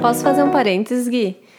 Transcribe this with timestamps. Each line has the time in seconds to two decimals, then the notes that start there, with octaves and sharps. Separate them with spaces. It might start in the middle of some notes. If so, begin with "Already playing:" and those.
Already playing: D#3 F#3 B3 D#4
0.24 F#4
0.46 F#4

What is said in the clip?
Posso fazer um parênteses, Gui?